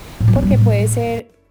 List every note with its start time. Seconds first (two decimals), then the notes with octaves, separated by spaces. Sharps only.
0.20 A2
0.28 F#3
0.35 C#4
0.43 G3
0.50 A2